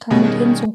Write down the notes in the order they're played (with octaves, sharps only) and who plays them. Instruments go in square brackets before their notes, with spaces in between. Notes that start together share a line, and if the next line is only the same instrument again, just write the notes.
[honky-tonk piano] B2 [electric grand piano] D#3 G3 C#4 G#4 D#5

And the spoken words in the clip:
kann mit Hinz und